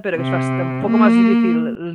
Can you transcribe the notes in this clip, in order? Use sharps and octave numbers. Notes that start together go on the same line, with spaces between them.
C3
A#3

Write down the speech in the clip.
pero que es un poco más difícil el